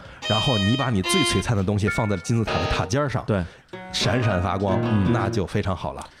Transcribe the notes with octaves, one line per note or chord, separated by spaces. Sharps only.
D#5
F4
F6 A6 C#7
D#3 F#3 A3 A4 D#5
F#3
B2 G#3 C#4 G4
A#3 D#5 F#5
A#2 D#3
A3 B3 C#4
A#2 E3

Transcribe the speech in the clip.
然后你把你最璀璨的东西放在金字塔的塔尖上，对，闪闪发光，嗯那就非常好了。